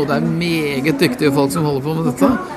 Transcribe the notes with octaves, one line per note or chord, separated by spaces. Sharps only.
A#3
B3
C#4
B3
C#4
B3
C#4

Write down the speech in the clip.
og det er meget dyktige folk som holder på med dette,